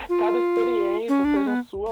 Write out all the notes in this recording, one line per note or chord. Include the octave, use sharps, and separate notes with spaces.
F4
C#4
D4
C#4
B3